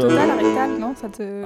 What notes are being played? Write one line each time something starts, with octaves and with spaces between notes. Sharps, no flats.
E3
G2
A2
A2